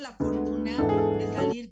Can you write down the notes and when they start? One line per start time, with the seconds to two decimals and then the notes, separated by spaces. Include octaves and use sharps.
0.20 D2 D3 G#3 B3
0.78 G#2 E3 B3 D4 A4
0.89 G#4
0.97 A4
1.37 D3 F#3 C#4 A4